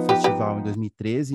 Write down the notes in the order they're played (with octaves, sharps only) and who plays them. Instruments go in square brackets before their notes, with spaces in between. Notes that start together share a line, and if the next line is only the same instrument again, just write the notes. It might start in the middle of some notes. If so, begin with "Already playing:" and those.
Already playing: [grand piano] F3 B3 D#4
[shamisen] G4 B4
G4 B4